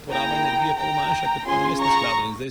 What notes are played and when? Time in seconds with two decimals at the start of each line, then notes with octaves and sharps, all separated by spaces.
0.11 A#3 E4 G#4 G5 A#5
0.78 G5 A#5
1.47 C#4 F4 G#4 G#5 C6
1.80 A#5 C#6